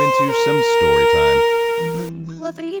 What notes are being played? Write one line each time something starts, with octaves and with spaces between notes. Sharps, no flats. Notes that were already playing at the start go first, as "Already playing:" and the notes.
Already playing: C5
A#4